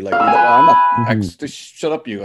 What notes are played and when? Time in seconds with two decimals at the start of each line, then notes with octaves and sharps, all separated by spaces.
0.12 F5
0.20 E6
0.27 G#5
0.35 B4